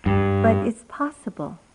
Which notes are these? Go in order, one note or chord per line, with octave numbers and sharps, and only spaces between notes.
G2